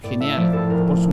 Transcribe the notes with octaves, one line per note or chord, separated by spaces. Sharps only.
A2 D5
A3 E5
F3 D5
A2 A4
A2 A#4
A3